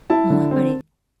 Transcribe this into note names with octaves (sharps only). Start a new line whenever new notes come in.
E4 A5
D3
C4